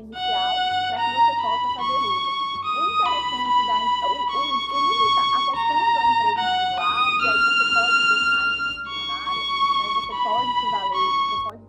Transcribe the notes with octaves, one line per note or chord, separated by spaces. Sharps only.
F#5
A#5
B5
C#6
D#6
B5
B5
C#6
C#6
A#5
F#5
D#6
F6
C#6
C#6
B5
C#6